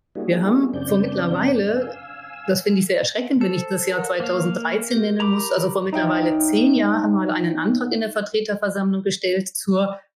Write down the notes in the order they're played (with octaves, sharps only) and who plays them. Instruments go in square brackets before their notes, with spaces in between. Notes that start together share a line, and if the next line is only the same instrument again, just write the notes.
[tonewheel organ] G3 A#3 D4 E4 F#4 G#4
F#2 C#3 C4 D4 D5 G6
F5 G#5 E6
[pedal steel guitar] A4 [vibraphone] C5
[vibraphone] A#4
[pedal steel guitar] A#3 F5
[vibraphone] G4 A#4
[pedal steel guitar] A#5 B5 D6
[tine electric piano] D#4 C#5 E5 G5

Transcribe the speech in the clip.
Wir haben vor mittlerweile, das finde ich sehr erschreckend, wenn ich das Jahr 2013 nennen muss, also vor mittlerweile zehn Jahren mal einen Antrag in der Vertreterversammlung gestellt zur